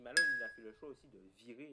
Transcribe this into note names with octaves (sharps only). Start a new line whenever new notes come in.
G#6